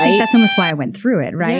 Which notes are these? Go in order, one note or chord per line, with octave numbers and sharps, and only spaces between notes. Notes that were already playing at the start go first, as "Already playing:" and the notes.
Already playing: A5
G5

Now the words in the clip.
I think that's almost why I went through it, right?